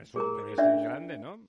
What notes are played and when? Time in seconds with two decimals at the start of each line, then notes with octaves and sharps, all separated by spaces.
0.16 G#4 A#4 A#5
0.58 C#4 D4 D5 E5